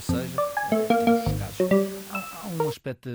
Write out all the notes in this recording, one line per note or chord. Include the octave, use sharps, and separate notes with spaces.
F2
D5
G#5
A3
A#3
A#3
G#1
F#3
G3
E6
A#4